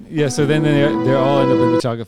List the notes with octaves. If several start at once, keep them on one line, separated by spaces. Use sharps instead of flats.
B3
A2
E3 B4
A2
B3
E4
G3
E3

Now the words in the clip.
yeah, so then they they all end up in the chocolate